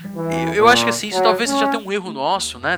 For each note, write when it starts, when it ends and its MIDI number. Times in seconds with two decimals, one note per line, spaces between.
0.16 0.50 52
0.59 0.92 46
1.13 1.35 54
1.46 1.74 61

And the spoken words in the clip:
eu acho que assim, isso talvez seja até um erro nosso, né?